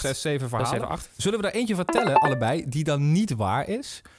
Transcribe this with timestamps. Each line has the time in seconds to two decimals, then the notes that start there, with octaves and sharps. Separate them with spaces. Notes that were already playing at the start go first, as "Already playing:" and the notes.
1.89 E4
1.98 F5
2.07 C5
2.16 A5
2.25 D5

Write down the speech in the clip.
zes, zeven verhalen. even acht. Zullen we daar eentje vertellen, allebei, die dan niet waar is?